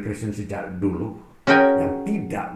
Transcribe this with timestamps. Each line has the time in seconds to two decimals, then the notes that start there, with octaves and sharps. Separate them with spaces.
1.47 C#4 F#4 G#4 A#4 G5 G#5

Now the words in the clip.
Kristen sejak dulu yang tidak